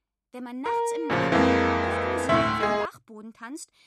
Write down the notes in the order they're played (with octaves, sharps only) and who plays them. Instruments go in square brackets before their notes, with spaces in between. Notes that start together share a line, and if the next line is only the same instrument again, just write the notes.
[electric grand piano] A#4
[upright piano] A1 [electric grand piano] A#2 C#3 F3
[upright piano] F2 A#3 [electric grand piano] E3 G#3
[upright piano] D2 A2 [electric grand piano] E5
[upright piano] G#3 G#4